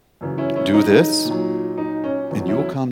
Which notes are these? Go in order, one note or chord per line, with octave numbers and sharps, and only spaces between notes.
F#2 C#3 E3
C#4 E4
C#4 E4
D#4
A#2
F#3
D#4
C#4
E2 B2 F#3
C#4 E4
E4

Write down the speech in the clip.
Do this, and you will come